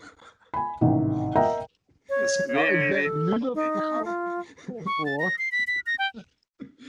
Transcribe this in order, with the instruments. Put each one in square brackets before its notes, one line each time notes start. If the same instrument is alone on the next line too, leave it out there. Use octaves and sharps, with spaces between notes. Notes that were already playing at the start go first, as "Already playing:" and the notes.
[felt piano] G#5 B5
A1 G#2 C3 D#3
A#4 D#5 E5 F#5 G5 A#5
[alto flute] C#5
C#5
A4
D#4
F4
[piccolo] C#6
A6
A#6
C7
B6
B6
A#6
G5